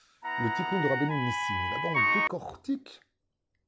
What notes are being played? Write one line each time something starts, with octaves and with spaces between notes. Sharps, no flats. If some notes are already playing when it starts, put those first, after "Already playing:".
B3 E4 F#5 A#5
G#5 B5
G#3 D#4 F#4 A#5 C#6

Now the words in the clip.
le tikkun de Rabbeinu Nissim, là-bas on décortique